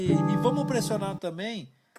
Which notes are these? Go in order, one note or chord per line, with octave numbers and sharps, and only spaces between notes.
D3 E3 G3 D4 G#4